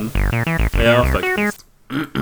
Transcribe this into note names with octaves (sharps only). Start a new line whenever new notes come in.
G1
A#2
E3
A1
F#1
A#2
C2
F#4
G#3